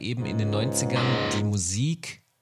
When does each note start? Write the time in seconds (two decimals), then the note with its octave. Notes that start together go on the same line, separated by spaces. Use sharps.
0.20 C#2 G#2
0.96 A#2 D#4